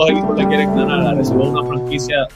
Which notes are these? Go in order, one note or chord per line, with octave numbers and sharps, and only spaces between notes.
G3
A3
G3
A3
G3
F3
D3
C3
A2
B2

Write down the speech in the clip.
los equipos le quieren ganar. Arecibo es una franquicia